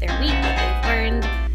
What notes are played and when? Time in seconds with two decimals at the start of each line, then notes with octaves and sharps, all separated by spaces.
0.08 A#3 C4 C#4 D#4 F4
0.28 C#3 F3 D#4 E5 F#5
0.42 B3 D#4 F4 A4 C5 C#5
0.56 G#4 B4 C5 D#5 F#5 G#5
0.83 C4 D#4 F4 F#4 A4
1.22 A3 F4 D5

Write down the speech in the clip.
their week, what they've learned,